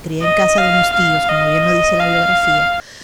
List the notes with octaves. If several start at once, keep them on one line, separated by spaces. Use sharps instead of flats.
D#5
F5
F5
D#5
F5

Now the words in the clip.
crié en casa de unos tíos, como bien lo dice la biografía,